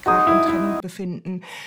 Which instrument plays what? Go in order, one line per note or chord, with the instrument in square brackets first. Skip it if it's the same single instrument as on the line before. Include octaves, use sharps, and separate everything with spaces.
[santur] G#3 D#4 G#4 D#5 [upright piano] F#4
[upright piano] E4
E4